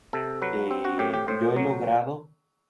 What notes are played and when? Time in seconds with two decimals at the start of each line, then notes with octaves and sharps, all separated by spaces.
0.13 C3 A4
0.42 F#3 B4
0.71 C4
0.85 F#4
0.99 A2 G4
1.14 G4
1.28 A2 C5
1.56 F#3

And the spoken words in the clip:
Eh, yo he logrado